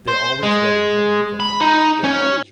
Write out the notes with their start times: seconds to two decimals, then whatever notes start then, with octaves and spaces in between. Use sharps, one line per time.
0.08 C5
0.43 G#3
1.40 B5
1.61 D#4
2.04 C#4